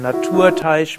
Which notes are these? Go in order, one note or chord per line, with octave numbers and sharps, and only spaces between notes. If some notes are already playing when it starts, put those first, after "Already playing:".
E4 F#4
D#4 F4